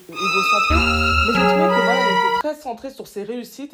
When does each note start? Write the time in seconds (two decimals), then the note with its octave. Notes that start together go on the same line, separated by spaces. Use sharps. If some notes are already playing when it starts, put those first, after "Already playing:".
0.16 D#6 E6
0.70 D#2 E6 F6
1.35 F#3 G#4
1.71 A#4 B5